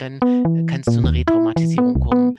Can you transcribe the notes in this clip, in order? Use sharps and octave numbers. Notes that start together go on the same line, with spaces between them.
B3
E3
A#2
D#2
E4
E3
B3
C2
B3